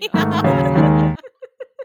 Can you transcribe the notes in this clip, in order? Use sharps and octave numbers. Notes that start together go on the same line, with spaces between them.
G#2 D#3 A3
D#2 C#3 F#3
D#2 D#3 G#3